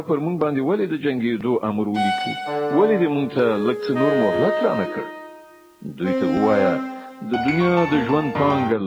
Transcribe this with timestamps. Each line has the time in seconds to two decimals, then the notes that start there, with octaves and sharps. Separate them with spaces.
1.96 F#5
2.46 D3
3.38 G#4
3.95 D#4 D#5
4.32 F4
6.05 C4
7.34 F#5
7.48 C#7
7.60 C#6
7.77 A5
7.93 A#3
8.09 A5
8.35 G2
8.50 G5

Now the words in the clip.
پر مونږ باندې ولې د جنگیدو امر ولیک ولې دې مونږ ته لکه نور مهلت را نه کړ؟ دوی ته وایا د دنیا د ژوند پانګه